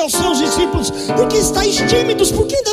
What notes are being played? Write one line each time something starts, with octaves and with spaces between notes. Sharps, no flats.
G3 D4 F4
D4 G4 A#4 B4
D3 B3 D#4
A2 C3 D5 F#5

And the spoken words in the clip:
aos seus discípulos: Porque estáis tímidos, porque ainda